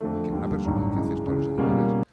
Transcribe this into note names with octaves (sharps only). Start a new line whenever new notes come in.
F2 D3 F3 A3
D#2 D3 G3
A1 G2 D#3 F#3
C#3 E3 G#3
C#2 C#3 E3
B2 G3 A#3 C#4 F4